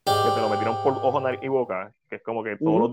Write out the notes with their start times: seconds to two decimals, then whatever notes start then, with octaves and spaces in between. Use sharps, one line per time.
0.07 G#2 G4 D5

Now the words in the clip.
que te lo metieron por ojo, nariz y boca, que es como que todos los